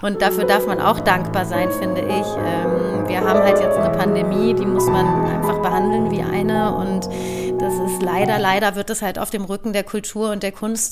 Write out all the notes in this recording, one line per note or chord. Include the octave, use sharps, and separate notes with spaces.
F#3 A4
F#3 B4
A1
A1
A2
G#2 C#5
G#1
G#3 G#4
G#1
B3
G#2
G#3 A4
E5
D5
G#3 D5
C#5
E2 E5
G#3
B2
B2
B5
E2 A5
A5
G#3
A5
G#3 B5
B2 G#5
E2
B2
F#1 G#5
F#1
B2
B2
G#5
F#3 A5
B2
C#3 F#5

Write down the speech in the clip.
Und dafür darf man auch dankbar sein, finde ich. Ähm, wir haben halt jetzt eine Pandemie, die muss man einfach behandeln wie eine. Und das ist leider, leider wird es halt auf dem Rücken der Kultur und der Kunst